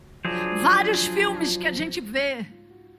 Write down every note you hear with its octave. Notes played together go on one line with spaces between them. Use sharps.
F3 F#3 D4 G#4 C5